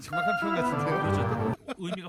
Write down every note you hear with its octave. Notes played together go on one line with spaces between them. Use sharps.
F5
F6
E4
B3
D3
G4
G2
A#2
A2